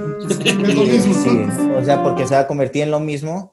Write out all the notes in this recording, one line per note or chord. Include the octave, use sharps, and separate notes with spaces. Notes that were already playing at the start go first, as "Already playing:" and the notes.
Already playing: G#3
D#3 G3
G3
F2 G#3
D3 G3 B3
D4
F2 C4
C4
D3 G3 D4
F2 F4
G4